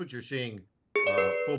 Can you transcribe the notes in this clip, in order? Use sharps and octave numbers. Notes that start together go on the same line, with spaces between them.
G#4
D5
B4